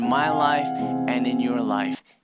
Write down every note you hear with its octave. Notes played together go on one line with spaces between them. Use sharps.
C3 E3 G#3 C4 F#5
G#5
F5
F#5
C3 E3 G#3 C4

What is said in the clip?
my life and in your life